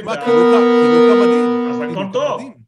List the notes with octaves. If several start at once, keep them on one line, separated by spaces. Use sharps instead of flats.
B3 A#4